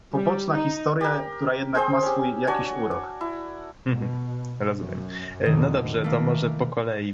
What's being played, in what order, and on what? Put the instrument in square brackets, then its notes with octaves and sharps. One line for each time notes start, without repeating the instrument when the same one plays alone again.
[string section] G3
D#4
[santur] G4 A#4
C4 G#4 C5 G5
C#4 G4
D4 F#4 C#5 G#5
D6
E4
[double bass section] B2
F#2
[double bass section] F1 B2 D3 [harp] D#3
[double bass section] E3 [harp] A3 A#3